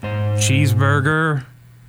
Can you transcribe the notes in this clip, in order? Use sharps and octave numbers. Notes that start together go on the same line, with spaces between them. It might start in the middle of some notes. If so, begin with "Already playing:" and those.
G#2 C5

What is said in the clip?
Cheeseburger